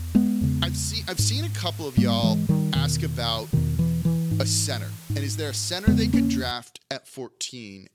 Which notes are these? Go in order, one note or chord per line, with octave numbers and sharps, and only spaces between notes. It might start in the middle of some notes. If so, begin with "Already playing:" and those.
Already playing: E2
G#3 B3
E2 C#3
G#2
G#2 G3 A#3
E3 G#3
D#3 G3
E2 B2 D#3
E2 B2 D#3
E3
E3
G#2
G#2
E2 C#3 G#3 B3
A#3 C#4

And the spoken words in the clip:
I've seen I've seen a couple of y'all ask about a center. And is there a center they could draft at 14?